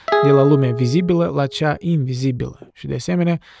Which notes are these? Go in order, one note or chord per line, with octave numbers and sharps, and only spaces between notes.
G#4 E5